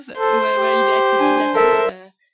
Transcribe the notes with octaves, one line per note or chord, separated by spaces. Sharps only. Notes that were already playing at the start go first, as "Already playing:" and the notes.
A4 C5
G4
D4 G#5
A4 A#4 E5